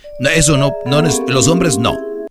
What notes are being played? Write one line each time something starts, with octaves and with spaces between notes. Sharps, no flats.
D5
G#4 E5 A#5
B3 G#4 A4 F#5
A#3 C4 C#4 G4 A#4 F5
E4 G#4 E5